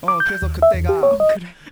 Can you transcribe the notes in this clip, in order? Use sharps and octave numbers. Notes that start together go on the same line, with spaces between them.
D6
G6
D#2
E5
E2
G4
C#5
D#5